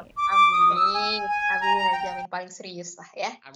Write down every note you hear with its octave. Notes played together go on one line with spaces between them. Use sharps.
D6
D6
D#6
E6
G#5
G#5
A#5
A#5
G5